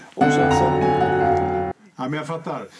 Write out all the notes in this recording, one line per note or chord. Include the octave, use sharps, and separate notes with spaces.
D3 F#5
F2
A#5
F#3
F#3 G#5
F#3 F#5
F2 F5
F#3